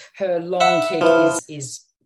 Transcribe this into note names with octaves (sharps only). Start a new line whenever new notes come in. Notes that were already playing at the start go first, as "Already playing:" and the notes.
E5 F#5 B5
F3 E4 B4 E5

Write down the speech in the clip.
Her long kick is is